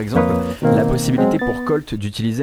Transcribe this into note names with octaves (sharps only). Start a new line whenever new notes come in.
F2 A#3 B4 C#5 D#6
B2 D#3 A#3 C4
F#3 G#3 C4
B3 A6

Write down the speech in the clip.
exemple la possibilité pour Colt d'utiliser